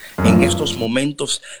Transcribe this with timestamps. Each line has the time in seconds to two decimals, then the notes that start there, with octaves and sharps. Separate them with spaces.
0.18 F#2
0.25 G2
0.32 F3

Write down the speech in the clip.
en estos momentos